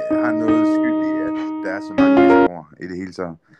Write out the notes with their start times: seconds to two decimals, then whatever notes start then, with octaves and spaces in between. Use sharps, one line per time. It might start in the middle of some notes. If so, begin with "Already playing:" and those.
Already playing: D#5
0.10 D#4
0.48 D#4
1.98 C#4
2.17 F4
2.30 A#4